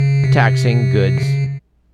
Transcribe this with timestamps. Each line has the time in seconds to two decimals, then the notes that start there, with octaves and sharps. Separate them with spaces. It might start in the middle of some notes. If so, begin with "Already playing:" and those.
Already playing: C#3
0.24 C3
1.18 C#3